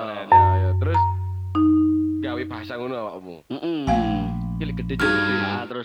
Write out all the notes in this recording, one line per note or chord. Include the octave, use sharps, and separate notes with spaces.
F#2
A#5
D#4
A#1 A3 F5 G#5
B1 G2 D#4 F#4 G#4 F6 G#6